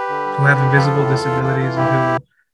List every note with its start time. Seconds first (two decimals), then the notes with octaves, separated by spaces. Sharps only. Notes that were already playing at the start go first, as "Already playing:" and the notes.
Already playing: G4 B4
0.09 D3
0.26 G3
0.43 D3
0.59 F2
0.76 F3 F4 A4
0.93 A2
1.10 E2
1.26 E2
1.43 E3 F4 A4
1.59 E3 F4
1.76 G2 E4 G4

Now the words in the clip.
who have invisible disabilities and who